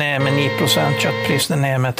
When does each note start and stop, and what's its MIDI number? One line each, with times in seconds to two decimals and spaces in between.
0.20 1.41 45
0.20 1.41 70
0.20 1.41 72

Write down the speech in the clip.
ned med 9 kjøttprisene er ned med